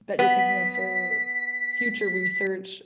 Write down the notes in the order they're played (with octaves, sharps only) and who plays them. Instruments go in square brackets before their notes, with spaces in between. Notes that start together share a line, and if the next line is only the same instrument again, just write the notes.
[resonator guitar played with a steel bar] B3 [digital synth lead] B6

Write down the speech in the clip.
that you're thinking of for future research